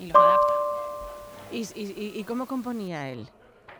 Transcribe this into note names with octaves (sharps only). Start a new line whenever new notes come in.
D5 C6 D6